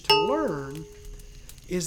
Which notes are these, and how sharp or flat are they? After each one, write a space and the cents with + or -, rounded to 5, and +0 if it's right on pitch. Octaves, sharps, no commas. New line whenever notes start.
G#4 +0 A5 +0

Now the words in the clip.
to learn is